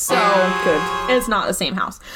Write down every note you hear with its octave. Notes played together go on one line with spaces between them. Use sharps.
F3 F#3 G4 G#4 C5 C#5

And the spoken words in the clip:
So Good. it's not the same house.